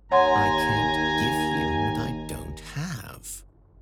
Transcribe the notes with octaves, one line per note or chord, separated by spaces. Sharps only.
D#2 C#5 F#5 G#5 A#5 C6